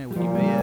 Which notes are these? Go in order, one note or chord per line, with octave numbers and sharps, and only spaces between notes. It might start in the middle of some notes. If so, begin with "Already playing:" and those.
G3
A#2 F3
G3